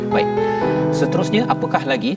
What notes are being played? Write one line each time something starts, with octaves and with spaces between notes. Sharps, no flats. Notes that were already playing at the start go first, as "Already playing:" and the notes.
Already playing: B2 G#3
G#4
A4
C3 D#3 G3 B4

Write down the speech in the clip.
Baik. Seterusnya apakah lagi?